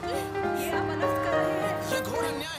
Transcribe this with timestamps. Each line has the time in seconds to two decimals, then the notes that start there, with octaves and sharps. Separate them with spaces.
0.03 F4
0.13 G#2 G4
0.35 G4
0.43 G#3 F4
0.72 G#2 G4
1.02 G#2 C#5
1.27 C#5
1.32 D#3 D#5
1.62 G#2 D#5
1.91 G#2 C5
2.14 A#4
2.22 C#4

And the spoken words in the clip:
मुझे। ये आप अनर्थ कर रहे हैं। ये घोर अन्याय